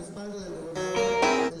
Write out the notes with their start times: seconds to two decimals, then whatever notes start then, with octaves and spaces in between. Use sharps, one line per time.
0.76 F#3
0.96 A#3 A#4
1.22 C4 E4 G#4 G5